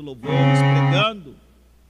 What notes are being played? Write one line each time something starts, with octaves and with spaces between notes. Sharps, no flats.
C#3 C4